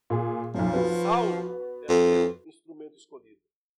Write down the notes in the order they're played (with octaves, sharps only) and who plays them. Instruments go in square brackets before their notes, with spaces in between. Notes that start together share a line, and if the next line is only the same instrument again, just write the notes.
[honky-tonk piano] A#2 G#4
[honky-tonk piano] B1 F#2 [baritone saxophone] F3
[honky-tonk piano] B3 F#4
[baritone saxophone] F2